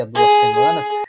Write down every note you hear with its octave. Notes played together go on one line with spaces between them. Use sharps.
G#4
G#4